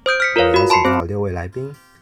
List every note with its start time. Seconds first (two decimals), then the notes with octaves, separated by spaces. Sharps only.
0.06 C5 D#6 G6 D7
0.20 F6 B6 C#7
0.36 F4 A#4 B4 C#5 F5
0.54 F#4 B5
0.70 A5 B5 C6 C7 C#7
0.85 C4 C5